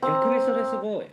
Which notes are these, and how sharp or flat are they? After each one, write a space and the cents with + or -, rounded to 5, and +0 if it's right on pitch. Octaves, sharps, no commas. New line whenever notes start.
C4 +10 A#5 +0